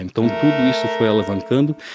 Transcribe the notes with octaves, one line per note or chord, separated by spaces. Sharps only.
A3 A#4